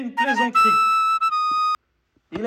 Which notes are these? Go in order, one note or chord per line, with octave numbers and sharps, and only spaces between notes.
A#5
G#5
A#5
E6
E6
D#6